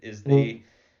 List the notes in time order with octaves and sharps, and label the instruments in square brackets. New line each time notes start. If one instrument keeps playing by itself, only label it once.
[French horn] C#3